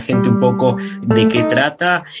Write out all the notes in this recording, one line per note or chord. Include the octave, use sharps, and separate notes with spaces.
G3
A3
D#4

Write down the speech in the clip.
gente un poco de qué trata